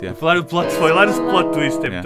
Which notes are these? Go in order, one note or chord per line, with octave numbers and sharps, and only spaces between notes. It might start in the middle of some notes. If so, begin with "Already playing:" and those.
Already playing: A#2 E4
C#3 E3 G#3 D#4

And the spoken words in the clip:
yeah. Spoiler o plot, spoiler o Spoiler. plot twist, é Yeah.